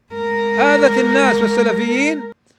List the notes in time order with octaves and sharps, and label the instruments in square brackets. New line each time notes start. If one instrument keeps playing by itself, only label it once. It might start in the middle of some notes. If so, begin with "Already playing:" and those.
[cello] G#3 A#4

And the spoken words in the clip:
آذت الناس والسلفيين